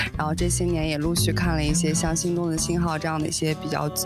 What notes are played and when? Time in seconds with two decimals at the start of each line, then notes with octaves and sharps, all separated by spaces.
0.14 F2
0.38 B1
0.83 C#4
1.05 A#3
1.17 G#1
1.43 C2
1.69 F3
2.07 D3
2.57 D2